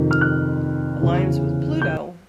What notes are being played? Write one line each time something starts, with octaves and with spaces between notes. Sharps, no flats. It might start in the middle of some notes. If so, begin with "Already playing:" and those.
Already playing: F2 C3 D#3
F6
F#6
E2 C#3 E3
G6